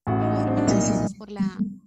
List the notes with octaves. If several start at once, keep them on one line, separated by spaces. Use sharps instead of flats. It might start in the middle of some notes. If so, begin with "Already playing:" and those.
A1 A2 F#4
D#4
D4
C4
D4
C2 A#2 D#4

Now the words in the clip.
Bueno, hermana, gracias por la,